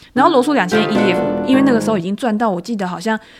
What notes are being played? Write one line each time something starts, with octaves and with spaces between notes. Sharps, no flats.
D3
D#3 F4 G4 A4 B4 C5
B2 D4 F4 F#4 E5
E1
G#2 D#3 C#5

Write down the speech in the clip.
然后罗素两千 ETF，因为那个时候已经赚到，我记得好像。